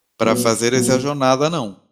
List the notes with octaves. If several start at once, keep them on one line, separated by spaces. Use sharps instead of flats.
A#2 F#3 B3
A#2 F#3 B3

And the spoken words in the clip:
para fazer essa jornada não.